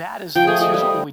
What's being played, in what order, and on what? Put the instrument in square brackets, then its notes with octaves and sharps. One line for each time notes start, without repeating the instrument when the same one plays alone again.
[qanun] F3 [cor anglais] G5
[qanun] A3 [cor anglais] G#4
[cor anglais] D#5
[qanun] G3 [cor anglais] D#5